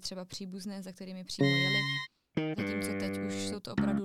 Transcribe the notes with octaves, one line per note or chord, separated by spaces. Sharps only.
C#3 C6 A#6
D#3
G2
C#2